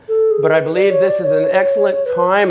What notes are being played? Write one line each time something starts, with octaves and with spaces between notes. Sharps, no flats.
A4
G#4
B4
D5
C#5
D5
C#5
B4